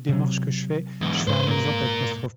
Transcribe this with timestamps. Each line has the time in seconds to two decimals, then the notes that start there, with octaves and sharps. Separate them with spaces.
0.09 C3 F#3
1.01 E2 G#2
1.27 G#2 B4 C5
1.47 A#2 A#4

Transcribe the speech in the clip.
démarches que je fais. Je fais un exemple avec Master of